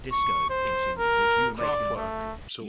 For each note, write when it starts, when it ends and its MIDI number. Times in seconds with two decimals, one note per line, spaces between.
0.12 0.46 85
0.50 0.92 72
0.98 1.50 70
1.59 1.93 74
1.97 2.33 57